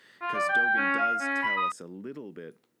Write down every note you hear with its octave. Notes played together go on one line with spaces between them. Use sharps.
F4
D5
G5
G5
C#4
F5
C#4
B5
D#6